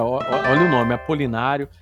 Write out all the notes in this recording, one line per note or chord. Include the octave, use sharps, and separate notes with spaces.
E5
G4
D5
C5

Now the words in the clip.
Ó- Olha o nome, Apolinário.